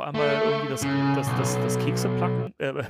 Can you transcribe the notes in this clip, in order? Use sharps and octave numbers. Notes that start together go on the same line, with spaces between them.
A3
C#3
B1